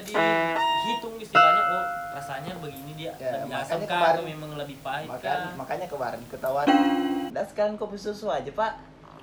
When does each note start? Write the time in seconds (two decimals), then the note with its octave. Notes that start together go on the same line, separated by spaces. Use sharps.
0.15 E3
0.58 A#5
1.35 F5 E6 F#6
6.67 C#4 D4 F4 F5 G5 F#7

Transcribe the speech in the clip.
dihitung istilahnya. Oh, rasanya begini dia Ya, lebih asam makanya kah atau memang lebih pahit makanya kah? makanya kemarin ku tawari Nggak sekarang kopi susu aja pak